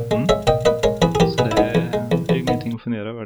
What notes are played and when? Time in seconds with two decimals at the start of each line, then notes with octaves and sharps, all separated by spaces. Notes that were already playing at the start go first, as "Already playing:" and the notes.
Already playing: A#2
0.11 G#3
0.29 G#3 C#5 E5
0.47 A#2 D#5 G5
0.65 A#2 B4 D#5
0.83 G#3 A#4 C#5
1.02 E2 G#4 B4
1.15 G#4
1.20 E2 G4 A#4
1.38 B2 G#4 B4
1.51 E4
1.57 G#3 B3 D#4
1.75 E2
1.93 G#3
2.12 E2
2.29 E2
2.48 D#3 B3